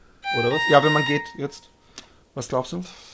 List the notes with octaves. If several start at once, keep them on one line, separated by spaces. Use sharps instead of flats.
G5
A#5
A#5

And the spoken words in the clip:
Oder was? Ja, wenn man geht jetzt. Was glaubst du?